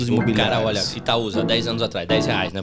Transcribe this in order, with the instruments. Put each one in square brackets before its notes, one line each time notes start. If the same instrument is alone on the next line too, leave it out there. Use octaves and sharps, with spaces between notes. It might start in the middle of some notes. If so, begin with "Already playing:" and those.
[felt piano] F#1 C2 B2 G6 C7
F#2 A2 E3 F3 A3 A#3
E2 A#2 D3 A3 D4 E4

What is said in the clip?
O cara olha, Itaúsa, 10 anos atrás, 10 reais, né?